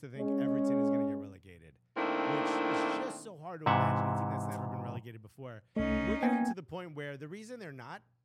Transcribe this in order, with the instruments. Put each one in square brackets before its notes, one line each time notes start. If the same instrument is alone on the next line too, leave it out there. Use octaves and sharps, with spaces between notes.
[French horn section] G#3 C#4
[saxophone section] D#3 A3 A#3 C4 D4 E4
[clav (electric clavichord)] G#2 C3 E3 E5 F#5
[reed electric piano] C2 A3 [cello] C#4 D#4 [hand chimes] D#5
[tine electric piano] A#3 [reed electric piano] B3 [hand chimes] G5 G#5 G#6